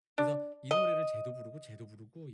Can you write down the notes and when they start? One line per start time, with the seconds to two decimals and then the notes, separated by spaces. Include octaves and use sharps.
0.18 D4
0.71 D#5